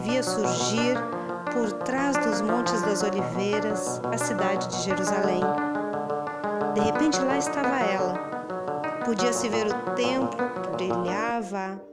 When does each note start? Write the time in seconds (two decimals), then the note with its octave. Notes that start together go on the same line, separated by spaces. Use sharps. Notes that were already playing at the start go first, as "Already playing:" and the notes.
Already playing: B2
0.09 D4
0.27 F#3
0.44 B2
0.60 B2
0.78 D4
0.95 A#3
1.13 F3
1.29 F3
1.47 D4
1.64 A#3
1.81 F3
1.98 F3
2.15 D4
2.32 A#3
2.49 F3
2.66 F3
2.83 D4
3.00 F#3
3.18 B2
3.35 B2
3.53 D4
3.70 F#3
3.87 B2
4.04 B2
4.21 D4
4.39 F#3
4.56 B2
4.73 B2
4.90 D4
5.07 G#3
5.24 D3
5.42 D3
5.58 D4
5.75 G#3
5.93 D3
6.10 D3
6.27 D4
6.44 G#3
6.61 D3
6.79 D3
6.95 B3
7.13 F#3
7.30 D3
7.47 D#4
7.64 B3
7.81 F#3
7.99 D3
8.15 D#4
8.32 B3
8.50 F#3
8.68 D3
8.84 D#4
9.01 B3
9.19 F#3
9.35 A#2
9.53 A#2
9.70 B3
9.87 F#3
10.04 A#2
10.22 A#2
10.39 B3
10.56 F#3
10.73 A#2
10.90 A#2
11.08 D4